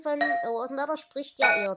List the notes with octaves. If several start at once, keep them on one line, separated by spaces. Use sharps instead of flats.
F5
E5 G#5 F#6 D#7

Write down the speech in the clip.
von Rosenmatter spricht ja eher